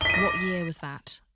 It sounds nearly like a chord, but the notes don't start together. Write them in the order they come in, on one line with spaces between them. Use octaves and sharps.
G7 B6 D#7 A#6 D6